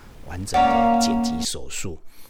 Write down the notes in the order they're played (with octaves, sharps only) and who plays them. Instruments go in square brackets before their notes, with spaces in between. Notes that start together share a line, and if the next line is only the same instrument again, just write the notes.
[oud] A#3 C#4 D5 [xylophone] F#5